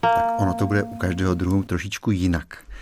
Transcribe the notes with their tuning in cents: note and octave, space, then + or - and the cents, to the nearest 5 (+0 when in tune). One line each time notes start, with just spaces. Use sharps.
A#3 -15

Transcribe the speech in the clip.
Tak ono to bude u každého druhu trošičku jinak.